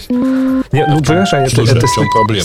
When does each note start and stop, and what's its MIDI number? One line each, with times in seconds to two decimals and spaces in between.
0.10 0.22 59
0.22 0.62 60
0.77 0.99 79
1.09 1.45 77
1.53 1.83 46
1.84 2.26 83